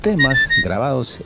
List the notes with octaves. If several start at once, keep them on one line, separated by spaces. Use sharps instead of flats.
A#6
A#6
A6
A#6